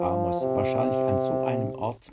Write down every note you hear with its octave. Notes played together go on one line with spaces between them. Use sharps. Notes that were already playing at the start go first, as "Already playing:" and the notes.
Already playing: F3
C3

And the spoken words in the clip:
Amos wahrscheinlich an so einem Ort